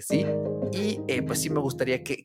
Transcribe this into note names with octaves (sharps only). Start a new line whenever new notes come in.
G#2 D#3 G#3 A#4 D5
A#4 D5
G#4 C5
G#2 G3 G#4 C5
G4 A#4
D#4
F2 C3 D#3 G#3 D#4
D#4
F4 G#4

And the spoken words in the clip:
sí. Y pues sí me gustaría que,